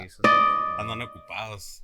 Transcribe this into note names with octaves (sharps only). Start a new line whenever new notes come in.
D5 D#5